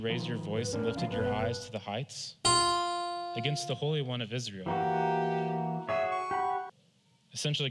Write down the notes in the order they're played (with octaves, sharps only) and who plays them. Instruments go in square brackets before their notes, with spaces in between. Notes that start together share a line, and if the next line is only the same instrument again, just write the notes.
[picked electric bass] D#3 F3
[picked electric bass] G#2 [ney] B4
[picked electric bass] E2 C#4 D4 [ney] A#4
[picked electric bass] C#3 F3 F#3 [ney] F5
[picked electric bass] F#1 G2 B2 [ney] B4
[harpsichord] F4
[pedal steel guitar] E3 A#3 F#4 [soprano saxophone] G4
[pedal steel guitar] F#4 G#4 C#5 [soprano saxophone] E5
[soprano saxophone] C#6
[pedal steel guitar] G4 F#5 B5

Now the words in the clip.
raised your voice and lifted your eyes to the heights? Against the Holy One of Israel. Essentially,